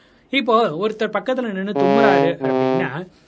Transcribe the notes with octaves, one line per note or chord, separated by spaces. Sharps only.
C#3
C3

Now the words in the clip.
இப்போ ஒருத்தர் பக்கத்துல நின்று தும்முறாரு அப்படின்னா